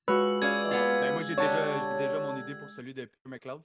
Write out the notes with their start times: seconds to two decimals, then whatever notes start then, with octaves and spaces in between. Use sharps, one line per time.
0.08 G#3 F4 F#4 B4 C#5 E6
0.42 C#4 G#4 D5 F5 G#6
0.71 A#3 B3 F4
1.38 D3 G4 C#5 A5